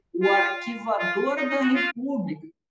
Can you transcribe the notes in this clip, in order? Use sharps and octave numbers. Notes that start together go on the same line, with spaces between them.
F4
F4
D#4
D#4
F#4
F4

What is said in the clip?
o arquivador da República.